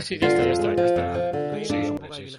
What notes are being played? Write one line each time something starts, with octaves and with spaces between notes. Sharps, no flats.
D3 F4
F2
G#3
F3
F2
F3
D3
G#3
F2 D4